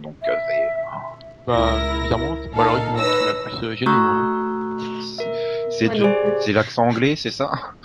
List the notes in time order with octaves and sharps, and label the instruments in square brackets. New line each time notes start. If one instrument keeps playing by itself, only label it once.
[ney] E5
[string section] C#2 E4 A#4 A#6
A#2 A#3 D#4 A4 F5
D#4 B4 C#5 E6 A#6
[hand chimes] A3 F#4 A#5 C#6 E6 F#6
A#4 E5
G4 G#4 C5 D5 G#5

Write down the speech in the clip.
donc euh, c'est- Bah, bizarrement, c'est pas le rythme qui m'a plus euh, gêné, moi. c'est c'est l'accent anglais, c'est ça?